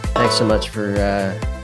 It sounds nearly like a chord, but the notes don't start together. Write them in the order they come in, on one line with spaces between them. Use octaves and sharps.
A3 F#3 B4